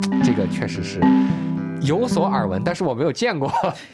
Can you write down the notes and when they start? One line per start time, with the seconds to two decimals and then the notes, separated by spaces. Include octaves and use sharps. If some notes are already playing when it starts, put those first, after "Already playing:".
Already playing: G2 G3
0.12 C4
0.21 E3 B3
0.47 G2
0.75 G2
1.02 G3 C4
1.29 E3
1.56 G2
1.84 G2
2.11 G3
2.38 E3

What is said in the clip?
这个确实是有所耳闻，但是我没有见过，